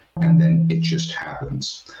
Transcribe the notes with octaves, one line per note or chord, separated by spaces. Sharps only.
E3